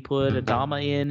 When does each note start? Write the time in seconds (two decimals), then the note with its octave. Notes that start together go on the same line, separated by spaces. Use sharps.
0.20 A#2
0.30 A2
0.38 G#2
0.47 A2
0.55 G#2